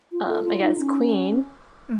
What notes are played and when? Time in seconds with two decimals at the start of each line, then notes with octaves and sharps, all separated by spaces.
0.12 F4
0.28 A4
0.45 F4
0.62 D#4
0.78 C#4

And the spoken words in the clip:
um, I guess, queen